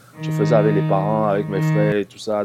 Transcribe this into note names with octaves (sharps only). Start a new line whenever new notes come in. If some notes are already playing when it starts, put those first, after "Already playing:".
D#3
D#3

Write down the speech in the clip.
je faisais avec les parents, avec mes frères et tout ça.